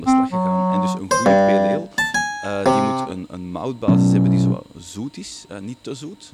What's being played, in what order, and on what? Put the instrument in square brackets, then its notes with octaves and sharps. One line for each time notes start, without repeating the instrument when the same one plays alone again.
[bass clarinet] C4
F#3
[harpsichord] C5
G2
A5
G#5
C3
[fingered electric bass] B2 F#3 C#4